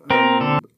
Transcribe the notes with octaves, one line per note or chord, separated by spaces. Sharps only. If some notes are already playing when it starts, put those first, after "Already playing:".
C4 A#4
D3 A4